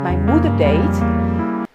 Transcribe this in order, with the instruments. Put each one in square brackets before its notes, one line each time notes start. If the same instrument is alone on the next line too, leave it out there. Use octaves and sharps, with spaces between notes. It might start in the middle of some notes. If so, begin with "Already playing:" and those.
Already playing: [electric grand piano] C#3
[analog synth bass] E2
[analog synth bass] F2 [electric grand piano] A#3
[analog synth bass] G2
[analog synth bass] E2 [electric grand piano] G3
[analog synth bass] F2
[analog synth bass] E2 [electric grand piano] A#3
[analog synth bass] F2
[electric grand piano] E4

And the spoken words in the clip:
mijn moeder deed,